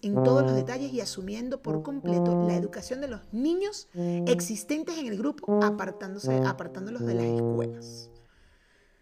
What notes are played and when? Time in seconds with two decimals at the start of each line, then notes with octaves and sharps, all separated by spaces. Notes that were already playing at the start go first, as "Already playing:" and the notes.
0.14 C3
1.66 D#3
2.04 F3
3.96 F3
5.48 G#3
6.24 C3
7.00 A#2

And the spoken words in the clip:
en todos los detalles y asumiendo por completo la educación de los niños existentes en el grupo, apartándose, apartándolos de las escuelas.